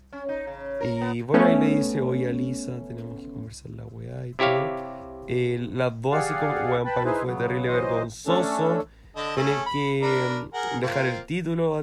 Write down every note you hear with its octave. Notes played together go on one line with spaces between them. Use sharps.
C#4
D#4
C#3
A#4
B3
A3 B3 C#4
C3 E4 G4 C#5 F5
G4 G#4 D5 F5 F#5
B4 G5 A5 B5
D#4 E4 G#4 B4 C5
C#3 F#3 B3
E3 F#3 C5 D#5
A3 C#4 D4 A4
D3 D#5 A5
A3 C#4 G#4
B5
D4 A#4 B4
G#4 A#4 F#5
A#3 C4 F4